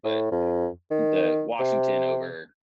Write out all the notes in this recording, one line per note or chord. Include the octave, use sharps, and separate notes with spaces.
A2
F2
D#3
C3